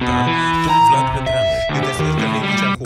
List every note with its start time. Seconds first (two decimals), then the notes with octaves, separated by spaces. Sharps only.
0.01 B2
0.27 E3
0.69 A#5
0.93 C3
1.26 E5
1.69 D2
1.83 G4
1.99 D#3
2.18 A2
2.43 G3